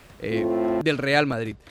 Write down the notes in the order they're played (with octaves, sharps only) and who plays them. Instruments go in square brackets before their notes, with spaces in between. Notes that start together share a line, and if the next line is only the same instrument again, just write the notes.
[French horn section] A2 A3 C4 F4